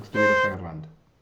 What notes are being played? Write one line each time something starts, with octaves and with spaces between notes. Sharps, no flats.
C5